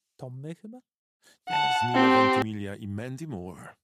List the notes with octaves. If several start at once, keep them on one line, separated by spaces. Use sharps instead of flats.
F#5 A5
C4 G4